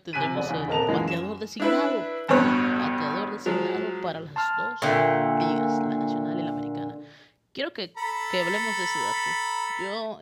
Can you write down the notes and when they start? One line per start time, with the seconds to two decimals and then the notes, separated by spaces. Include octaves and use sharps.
0.13 C3 G#5 F#6 B6 D#7
0.35 E1 D5
0.49 E2 C#3
0.68 D#1 C4 A#4 D#5 A5 F7
0.88 F#2 A#2 E3 F3 G#3
1.04 F#2 E7
1.60 D4 E4 B4
2.28 A1 G2 B2 C#5 F#6
3.46 F3 F#3 G#3
4.36 A5 C6 F6
4.82 A#2 D3 E5 G5 C#6
7.97 A4 A#5 B5